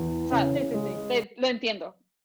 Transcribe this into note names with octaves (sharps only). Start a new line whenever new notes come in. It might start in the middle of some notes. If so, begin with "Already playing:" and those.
Already playing: E2
C#3
G#3